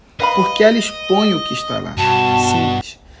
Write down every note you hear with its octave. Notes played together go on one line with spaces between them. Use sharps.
B4 D#5 F5 B5
G2 B2 F#4 A5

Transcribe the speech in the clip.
Porque ela expõe o que está lá. Simples.